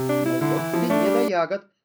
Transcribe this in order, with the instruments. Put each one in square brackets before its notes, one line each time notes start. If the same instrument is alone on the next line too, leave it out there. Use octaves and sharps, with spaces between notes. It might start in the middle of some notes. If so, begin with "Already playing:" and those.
Already playing: [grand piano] C3
[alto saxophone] D4
E4
[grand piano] D3 [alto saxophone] E4
[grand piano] E3
F3
[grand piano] A3 [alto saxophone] D4
[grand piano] G3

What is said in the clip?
Но Лотте не до ягод.